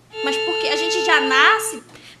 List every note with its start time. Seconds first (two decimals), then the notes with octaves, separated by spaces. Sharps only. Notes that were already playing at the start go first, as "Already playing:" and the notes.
0.13 A4 F6